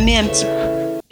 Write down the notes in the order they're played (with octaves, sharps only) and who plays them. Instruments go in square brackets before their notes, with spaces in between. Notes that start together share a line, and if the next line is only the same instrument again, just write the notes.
[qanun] C#3 E3 A3 E5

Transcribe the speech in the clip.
mets un petit peu